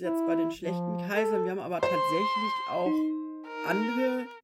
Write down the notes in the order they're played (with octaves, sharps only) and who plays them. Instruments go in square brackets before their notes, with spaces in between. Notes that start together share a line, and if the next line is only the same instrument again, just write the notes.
[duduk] E4
F3
A4
[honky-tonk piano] C5 [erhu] C6
[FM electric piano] D#4
[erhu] A#4